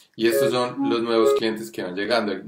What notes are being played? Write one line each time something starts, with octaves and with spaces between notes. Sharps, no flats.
G#4 C#5
C#4
G#4 C#5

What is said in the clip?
Y estos son los nuevos clientes que van llegando.